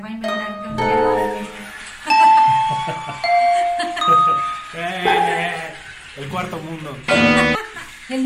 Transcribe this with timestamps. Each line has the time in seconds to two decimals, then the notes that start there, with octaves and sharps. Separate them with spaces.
0.24 D#5 D#6
0.78 G#2 A4 F#5 A#5
2.10 A5
3.24 F5
4.01 D#6
5.05 G#4 G5 G#5
7.09 D#2 B3 D5 F6